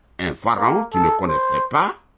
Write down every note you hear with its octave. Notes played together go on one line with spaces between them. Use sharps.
A#3
A4
C5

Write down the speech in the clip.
un pharaon qui ne connaissait pas